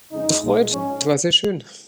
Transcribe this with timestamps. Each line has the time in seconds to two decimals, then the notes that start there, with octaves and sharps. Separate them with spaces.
0.12 F2 C#3 G#3 D#4
0.42 A#1 A#2 G#3
0.71 G#2 F3 G#3 C#4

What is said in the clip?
gefreut. War sehr schön.